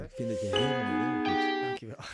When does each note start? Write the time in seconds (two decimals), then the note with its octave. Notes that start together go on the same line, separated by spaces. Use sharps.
0.13 C5
0.53 B3 G#4 F#7
0.87 D#4
1.26 G4 G5